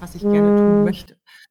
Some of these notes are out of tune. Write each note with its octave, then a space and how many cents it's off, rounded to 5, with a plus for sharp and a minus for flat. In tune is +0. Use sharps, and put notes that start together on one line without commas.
G#3 -20